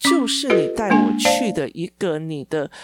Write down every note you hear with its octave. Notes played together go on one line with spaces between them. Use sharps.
C#4 D6
F4 G4 A4 B4 D#5
G#3 A#3 D4 G#5
C5 D5 F5 A5